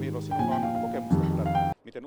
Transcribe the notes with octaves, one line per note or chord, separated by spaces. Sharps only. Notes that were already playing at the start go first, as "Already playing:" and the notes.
Already playing: G#2 D#3 G3
G5
A#2 F3 G#5
G5
F5
F5
F2 D#3 G3
F5
G5